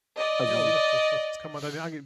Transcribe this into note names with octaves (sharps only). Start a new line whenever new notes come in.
D5 D#5